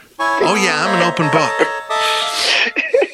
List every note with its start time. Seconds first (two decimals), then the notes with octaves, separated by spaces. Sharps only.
0.19 E4 C#5 G#5 C#6
0.41 B3 A4
0.85 A#3 C5 C#5 D#5 E5 A#5
1.21 A4 C#5 D#5 A5 A#5
1.90 A4 D#5 E5 A5 D6 D#6
2.22 F5